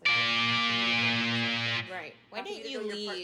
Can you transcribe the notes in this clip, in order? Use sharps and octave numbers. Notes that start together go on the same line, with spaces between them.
A#2 D5